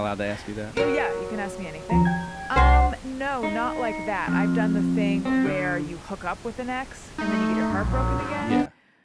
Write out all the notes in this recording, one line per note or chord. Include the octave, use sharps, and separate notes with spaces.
F#3 A#4
D#2 F3 A#5
G5 G#6
C2 F#4 C5 G5 C7
D#4
F2
C4
D3
A3 D#4
G2
A#1 F#3
G#2
B3 D4